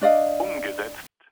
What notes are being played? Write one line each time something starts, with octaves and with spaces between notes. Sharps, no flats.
D4 D5 D#5 F5